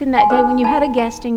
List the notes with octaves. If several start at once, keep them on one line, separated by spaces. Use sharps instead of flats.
G#5 C6
D#4 G#4 B4 C5
D#4 A5 B5
A#5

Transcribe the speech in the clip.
in that day when you had a guest in